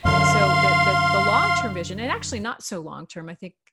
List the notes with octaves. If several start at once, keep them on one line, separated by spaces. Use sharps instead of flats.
F#2 D3 F5 C6